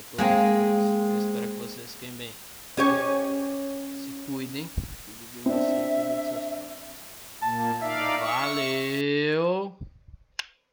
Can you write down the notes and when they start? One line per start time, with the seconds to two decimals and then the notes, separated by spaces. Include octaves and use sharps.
0.18 G#3 A#3 C4
2.77 C#4 G4 C#5
5.46 C4 D4 E5
7.42 A#2 A#3 A5
7.82 D#4 D5 E5 F5
8.19 C#6